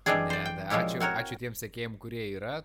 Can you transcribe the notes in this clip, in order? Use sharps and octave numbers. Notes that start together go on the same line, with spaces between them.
E3 G3 G#3 C4 D4 G#4
C5 D5
G5
A#2 F3 G#3 C#4 E4 G4
C4 F#4 A#4 C#5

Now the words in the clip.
Ne, tai ačiū, ačiū tiems sekėjim, kurie yra.